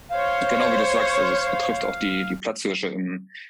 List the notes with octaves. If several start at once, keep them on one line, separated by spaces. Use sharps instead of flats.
C5 C#5 F5